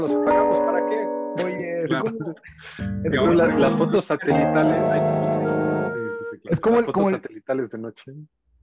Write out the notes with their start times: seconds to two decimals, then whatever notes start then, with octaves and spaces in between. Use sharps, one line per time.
0.08 D4 G#4
0.27 B3 D5 A#5
0.51 B4 C#5
2.79 D2 G2 A#2
3.35 D#3 G#3 A#3
4.30 D#2 D#3 C5 C#5
4.59 G#2 F#3 A3 E5
5.44 A#4